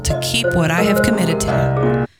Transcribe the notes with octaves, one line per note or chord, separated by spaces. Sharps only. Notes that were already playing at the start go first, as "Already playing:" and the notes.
Already playing: F1
F4 D#5
F3 C5
G#3 A#4
C5
C3
A#4
C2 D#5
G#4
A#2 F4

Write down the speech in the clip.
to keep what I have committed to him.